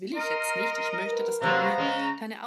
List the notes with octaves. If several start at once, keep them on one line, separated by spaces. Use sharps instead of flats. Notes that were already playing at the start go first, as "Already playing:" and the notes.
A#4 D#5 C6
A#4 B4
C3 F#3 A#3 B3 C5 F5 A#5
C#3 G#3